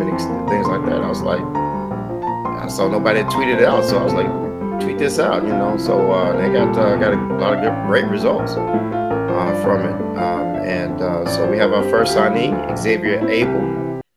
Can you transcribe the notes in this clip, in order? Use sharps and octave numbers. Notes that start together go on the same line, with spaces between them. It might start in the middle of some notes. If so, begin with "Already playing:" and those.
Already playing: E3 C6
F2
A#3
E1 A#5
D3 C6
E2
G3
E1
D3
D2 A#5
G3
A#1
F3
A5
A#2 A#5
A#1 C6
C2
E3
C3
C2
C6
C2 A#5
A3 C5
A#2 C5
C2
G1 A4
C3
F2
G3
F4
G2 G4
A#3
F3
D4
E4
C2 F4
F3 E4
C3 F4
A4
A#3
A#4
C2 C5
A#4
G3
G4
A#2 A4
C2
E2
G3
C3 A#4
C5
D4 E5
F5
A1 G5
G3
A2
A1
A#1 A#4
F3 A4
F4
A2 E4
A3 F4
A1 A#4
F3 C5
G2 D5
A1
G2
A3
F3 F5
D4 F5
G1 E5
D3
F2
F3
A1 D5
F3 C5
G2 A#4
C4 G4
D2 F4
G4
G3 F4
D3
D2
A#1
F3
A2 E4
C4 E4
C2 G4
E3
C3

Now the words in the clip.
and ex- things like that. I was like, I saw nobody tweeted it out, so I was like, let me tweet this out, you know. So uh, they got uh, got a lot of good, great results uh, from it, um, and uh, so we have our first signee, Xavier Abel.